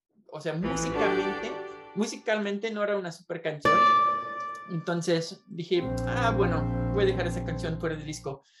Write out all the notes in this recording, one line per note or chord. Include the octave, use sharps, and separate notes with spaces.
A1 E3 F3
D4 F#4 G4 A4 D5
D5
A#1 C4